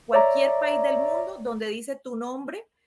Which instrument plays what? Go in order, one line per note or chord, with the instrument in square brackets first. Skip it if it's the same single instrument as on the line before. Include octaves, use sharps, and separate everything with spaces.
[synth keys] C#5 D5 E5 A#5